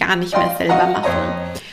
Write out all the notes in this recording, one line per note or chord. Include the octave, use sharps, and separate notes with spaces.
D5 D#5 F5 G5 C6
F#4 D#5 F5 F#5 A#5
F2 C5 C#5 D#5 A#5